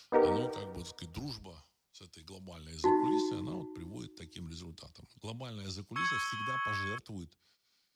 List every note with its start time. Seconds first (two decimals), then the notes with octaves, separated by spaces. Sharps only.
0.12 B3 D#4 G4 A#4
2.84 D#4 F#4
5.96 C#6 E6 G#6 C#7 G7